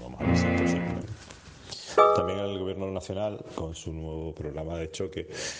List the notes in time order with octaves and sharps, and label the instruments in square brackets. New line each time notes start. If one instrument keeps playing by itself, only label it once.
[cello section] F2 A#2
[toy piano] G#4 B4 D#5 G#5 D6 D#6